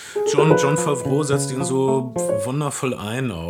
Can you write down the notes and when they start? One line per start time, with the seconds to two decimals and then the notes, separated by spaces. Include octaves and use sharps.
0.15 G#4
0.26 A4
0.38 A#4
0.50 F3 B4
0.78 F3
1.06 C#3
1.33 C#3
1.60 F3
1.88 A3
2.16 F3 C5
2.29 C#5